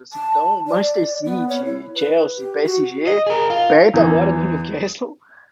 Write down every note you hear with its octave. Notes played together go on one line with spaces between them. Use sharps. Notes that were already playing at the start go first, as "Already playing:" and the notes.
A5
D5
B3
C#5
E4
B4
G4
F#4
D#5
G#4 A#4
F4
E2 E3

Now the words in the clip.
Assim. Então, Manchester City, Chelsea, PSG, perto agora do Newcastle,